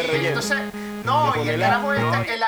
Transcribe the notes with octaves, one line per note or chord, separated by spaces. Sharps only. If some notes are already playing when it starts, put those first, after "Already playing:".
C#3 G#4
G#3
G#3
A#2
A#2
G#3
A#2 A#4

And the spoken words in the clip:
y relleno. entonces, no, De y el carajo este, No, y- el, el